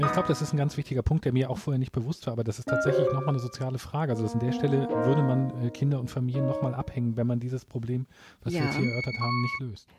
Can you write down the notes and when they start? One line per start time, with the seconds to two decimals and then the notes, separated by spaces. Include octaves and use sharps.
0.03 B3 D#4 D#6
2.67 C#4 D#5 F6
2.85 F#4 G4 C5 C#5
3.07 D6
4.08 A#3
4.48 B3
4.89 D#4 A#4 C5
6.34 D#4 C#5
8.49 C#7
9.21 C#6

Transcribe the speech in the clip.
Ich glaube, das ist ein ganz wichtiger Punkt, der mir auch vorher nicht bewusst war, aber das ist tatsächlich nochmal eine soziale Frage. Also an der Stelle würde man äh, Kinder und Familien nochmal abhängen, wenn man dieses Problem, was ja. wir jetzt hier erörtert haben, nicht löst.